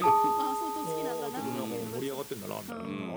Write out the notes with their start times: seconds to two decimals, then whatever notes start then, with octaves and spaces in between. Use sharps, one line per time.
0.02 G#4 A5 D#6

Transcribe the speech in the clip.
あ相当好きなんだなっ盛り上がってんだなみたいな。